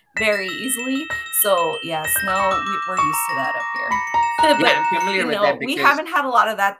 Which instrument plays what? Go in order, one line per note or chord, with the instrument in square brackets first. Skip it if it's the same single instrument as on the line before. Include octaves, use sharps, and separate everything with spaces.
[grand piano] B6 [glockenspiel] E7
[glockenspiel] A#6
E6
G7
E7
E6
[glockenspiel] E6 [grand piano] A#6
[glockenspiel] E6
G7
E7
G7
G7
[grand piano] A#6 [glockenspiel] E7
[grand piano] G6 [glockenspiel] A#6
[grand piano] E6
[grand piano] C#6 [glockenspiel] E7
[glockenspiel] D6 [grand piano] E6
[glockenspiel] D6
D6
[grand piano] C#6 [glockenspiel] E7
[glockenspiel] A#5
A#6
A#6
D6
A#6
[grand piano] B5 [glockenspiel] C#7
[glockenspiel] C#7
[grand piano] A#5
[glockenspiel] E7
[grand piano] A#5 [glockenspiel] F#6
[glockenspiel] E7
C#7
E7
C#7